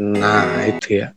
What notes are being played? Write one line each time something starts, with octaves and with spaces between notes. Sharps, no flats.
E2 G#4
B2
E2